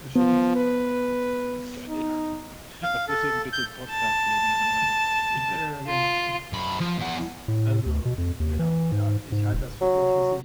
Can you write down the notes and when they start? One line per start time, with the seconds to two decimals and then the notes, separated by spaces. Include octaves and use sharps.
0.16 F3 B3
0.56 B4
1.89 D#4
2.83 F5
3.08 A4
3.53 G6
3.90 A5
5.87 F4
6.53 F#2 B5
6.81 F3
6.99 E2 F#5
7.48 A2
7.86 D2
8.05 B2
8.18 F2
8.40 D#2
8.59 E3
8.92 G#2
9.32 G#2
9.53 D#1
9.81 F#3